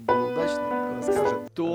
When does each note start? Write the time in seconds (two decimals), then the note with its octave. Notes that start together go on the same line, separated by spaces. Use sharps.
0.08 B3 B4
0.39 D4
0.71 B3
1.02 D4
1.08 G4
1.16 G#4
1.25 B4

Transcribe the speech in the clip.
было удачно, расскажет...